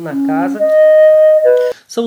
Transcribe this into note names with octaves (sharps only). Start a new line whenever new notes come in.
C#4
D#5
B4